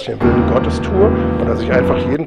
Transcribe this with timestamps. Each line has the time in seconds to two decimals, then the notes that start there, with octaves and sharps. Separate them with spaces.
0.20 E1 D#2 C#3 E3 A#3
0.96 E1 D#2 C#3 E3 A#3
1.71 F#1 F#2 E3 B3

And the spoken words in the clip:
ich den Willen Gottes tue und dass ich einfach jeden